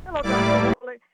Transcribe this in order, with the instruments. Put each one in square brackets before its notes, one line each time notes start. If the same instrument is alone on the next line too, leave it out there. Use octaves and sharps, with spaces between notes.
[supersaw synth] A2 G3 A#3 E4 D5 D6